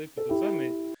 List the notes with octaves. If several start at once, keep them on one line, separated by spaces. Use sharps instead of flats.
A4
E4 G4